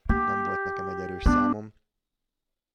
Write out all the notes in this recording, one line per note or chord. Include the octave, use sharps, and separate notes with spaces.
A#3 G4
B3 D4